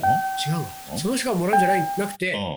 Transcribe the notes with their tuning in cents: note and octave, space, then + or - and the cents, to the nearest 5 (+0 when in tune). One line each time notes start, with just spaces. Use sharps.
G5 -30
G5 +30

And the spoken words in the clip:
うん？違うわう。ん？その人からもらうんじゃない、なくーて、